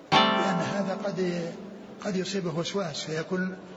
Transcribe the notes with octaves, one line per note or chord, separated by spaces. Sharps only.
G3 A3 C4 D5